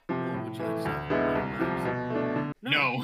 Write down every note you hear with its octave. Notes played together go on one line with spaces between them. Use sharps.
C3 F3
A2
E3 A3
D2
D3 G#3 B3 E4
C2
C3 F3
B2
A3 D4
D3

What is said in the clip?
Well, would you like to talk about Michael Myers? No.